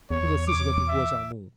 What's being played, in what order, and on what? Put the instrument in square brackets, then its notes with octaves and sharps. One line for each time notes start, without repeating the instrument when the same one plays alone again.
[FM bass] E2 [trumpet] C#5
[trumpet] D6
E5